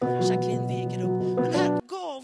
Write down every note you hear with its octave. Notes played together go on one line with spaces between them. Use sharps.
B2 B3
F#3
F#3
B2
B2
F#3
F#3
B2
B2 B3
F#3 D4